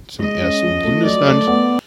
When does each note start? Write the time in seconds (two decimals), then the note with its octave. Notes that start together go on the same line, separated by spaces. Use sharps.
0.19 G#3 D#5
0.41 C#4
0.63 F3
0.84 A3
1.04 F#3 D5
1.26 A3
1.47 B3